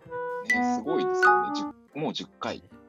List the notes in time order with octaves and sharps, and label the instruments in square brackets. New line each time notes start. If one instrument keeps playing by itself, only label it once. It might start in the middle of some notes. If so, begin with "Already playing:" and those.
[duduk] B4
[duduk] B3 [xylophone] B6
[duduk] F#4
[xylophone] G#5 D#6 F#6
[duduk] D4